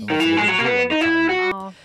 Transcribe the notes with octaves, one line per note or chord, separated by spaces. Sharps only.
D#3
E3
G#3
F#3
A#3
B3
D#4
E4
F#4